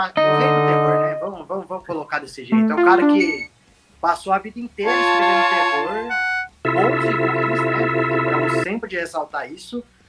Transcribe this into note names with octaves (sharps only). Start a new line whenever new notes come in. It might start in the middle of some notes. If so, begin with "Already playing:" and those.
D3 D#4 D#5
A3
F4
D4
C#7
F4 C#5 A5
C#5
F#5
C3 E4 F4 A4 E5